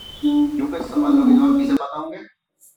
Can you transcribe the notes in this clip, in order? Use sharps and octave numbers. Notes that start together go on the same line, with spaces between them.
D4
D4
C#4
B3
C#4